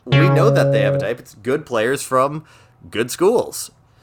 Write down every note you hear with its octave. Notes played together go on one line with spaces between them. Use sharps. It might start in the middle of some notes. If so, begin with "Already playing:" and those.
C#3